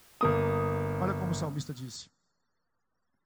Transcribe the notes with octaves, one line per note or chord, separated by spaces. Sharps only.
G1 A#3 D#6